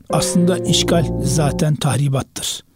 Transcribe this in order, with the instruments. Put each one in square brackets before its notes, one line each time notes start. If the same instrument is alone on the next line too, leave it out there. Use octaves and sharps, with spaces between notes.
[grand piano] F#3 C5
A#2
A#1
A#1
F#3